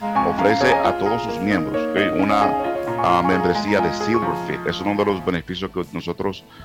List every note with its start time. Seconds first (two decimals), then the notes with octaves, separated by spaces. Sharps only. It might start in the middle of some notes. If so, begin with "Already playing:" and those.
Already playing: G#3 F5 A#5
0.15 F2 G#5 C#6
0.38 C#4 F5 A#5
0.49 F5 A#5
0.60 G#4 C#5 F5
0.68 A#5
0.72 D#5 G#5
0.84 F4
1.06 G#4 F5 A#5
1.28 A#3
1.51 D#4
1.74 A#3 C#5
1.96 D#4 D#5
2.19 C#4
2.30 C#5 F5
2.41 G#4 D#5 G#5
2.53 D#5 G#5
2.59 C#5
2.64 F4 D#5
2.75 C#5 F5
2.87 A#2 F5 A#5
2.98 G#5 C#6
3.09 F4 F5 A#5
3.24 G#5 C#6
3.32 G#4
3.39 F5 A#5
3.55 G#3 G#5
3.67 A#5
3.77 F4 D#5 G#5
4.01 G#4
4.14 C#6
4.22 F3 A#5